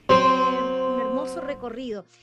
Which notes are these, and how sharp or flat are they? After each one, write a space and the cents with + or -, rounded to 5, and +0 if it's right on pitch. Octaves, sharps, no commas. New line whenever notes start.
F#3 +0 C4 -10 C5 +0